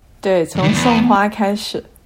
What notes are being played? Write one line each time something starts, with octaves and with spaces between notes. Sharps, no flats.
F2
D#3
A2
E2